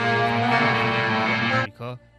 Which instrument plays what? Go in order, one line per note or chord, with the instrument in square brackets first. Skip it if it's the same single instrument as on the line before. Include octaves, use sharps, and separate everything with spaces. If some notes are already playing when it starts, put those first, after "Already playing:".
Already playing: [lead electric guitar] A#2 [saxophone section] G#3 A#3
[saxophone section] B3
[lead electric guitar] B2 [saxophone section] A#3
[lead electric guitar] A#2 [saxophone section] G3 A3
[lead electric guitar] A#2
A#2
A2
A#2
A#2
[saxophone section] C4